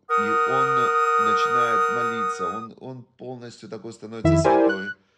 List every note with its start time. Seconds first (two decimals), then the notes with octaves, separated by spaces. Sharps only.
0.10 A#4 F#5 D#6
4.24 F2 D#3 E4 E5
4.44 E4 G4 A#4 C5 D5 G#5
4.69 F#6